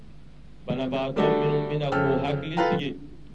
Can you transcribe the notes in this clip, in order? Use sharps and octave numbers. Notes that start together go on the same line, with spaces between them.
G3 A3 D4 F#4 A4
F2 C#3 A4 G5 E6 F6
F4 A4 B4 F5 G5 A#5